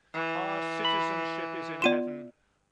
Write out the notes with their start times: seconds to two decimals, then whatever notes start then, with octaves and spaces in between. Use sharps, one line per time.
0.14 E3
0.85 B5
1.82 B3 F4 D5 C6 D#7 E7